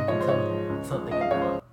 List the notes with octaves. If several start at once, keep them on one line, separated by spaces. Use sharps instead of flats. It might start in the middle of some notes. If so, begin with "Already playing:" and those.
Already playing: G#2 D#5
F3 G#3 C#5
C5
G#2 C#5
F3 G#3
C#2
C#3 F3 G#3
C#2 D#5
F5
C#3 F3 G#3 C#5
C5